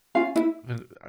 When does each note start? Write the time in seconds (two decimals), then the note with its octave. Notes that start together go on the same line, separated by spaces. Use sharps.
0.15 C#4 F4 F5
0.36 E4 E5